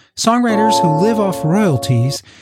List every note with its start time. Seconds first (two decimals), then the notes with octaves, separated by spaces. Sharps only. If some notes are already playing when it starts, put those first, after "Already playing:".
0.49 A#2 C#4 F4 A4